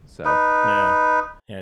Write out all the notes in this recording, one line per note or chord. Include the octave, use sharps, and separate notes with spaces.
D#4 B4